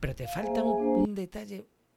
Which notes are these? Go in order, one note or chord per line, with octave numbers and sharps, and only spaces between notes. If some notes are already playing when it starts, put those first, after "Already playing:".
F5
A#3 G#4 C5 E5 G#5
A#3 D4 C5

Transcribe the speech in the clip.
Pero te falta un, detalle